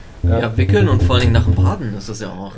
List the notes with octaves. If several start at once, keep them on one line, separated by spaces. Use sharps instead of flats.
F2
F#2
G2
G#2
G2
F2
F#2
F2
E2
F2
F#2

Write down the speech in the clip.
Ja. wickeln und vor allen Dingen nach dem Baden ist das ja auch.